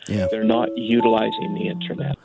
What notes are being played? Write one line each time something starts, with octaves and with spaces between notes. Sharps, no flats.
C#5
E4
A5
F3
C#3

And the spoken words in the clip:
Yeah. They're not utilizing the internet.